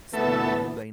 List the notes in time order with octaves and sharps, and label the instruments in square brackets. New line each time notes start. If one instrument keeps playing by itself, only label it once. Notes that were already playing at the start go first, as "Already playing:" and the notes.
[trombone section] D2 E3 B3 [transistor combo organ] A3 A4 E5